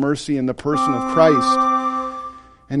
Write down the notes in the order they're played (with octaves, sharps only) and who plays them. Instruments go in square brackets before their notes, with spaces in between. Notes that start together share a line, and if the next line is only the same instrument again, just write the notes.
[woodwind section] C4 D6